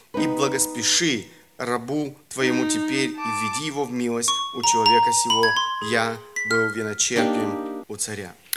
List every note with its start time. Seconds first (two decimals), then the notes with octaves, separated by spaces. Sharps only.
0.14 B3 D#4 G4 B4
2.40 D#4
3.17 A5 D6
4.28 C#6
4.64 A#5
4.86 A#5
5.30 B5
5.43 G#6
5.57 C6
5.82 G#4
6.36 B6
6.51 F6
7.16 A#3 D4 D#4 G4